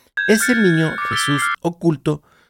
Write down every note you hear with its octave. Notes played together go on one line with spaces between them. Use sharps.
G6 G#6
F6 F#6 A6 C#7
D6 C#7
E6 A6 B6 D7 G7
F6 C7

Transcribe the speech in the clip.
es el niño Jesús oculto